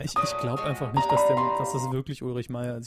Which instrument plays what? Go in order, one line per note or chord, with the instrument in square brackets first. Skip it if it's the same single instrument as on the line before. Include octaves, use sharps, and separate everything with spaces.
[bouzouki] A#2 F#3 A3 [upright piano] D#6
[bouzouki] F3 G#3 C#4 F#4
[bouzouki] G3 A#3 D4 [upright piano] A#5
[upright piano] A#5
B5
[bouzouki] E3 G3 A#3 [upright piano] C6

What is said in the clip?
Ich, ich glaube einfach nicht, dass der, dass das wirklich Ulrich Meier ist.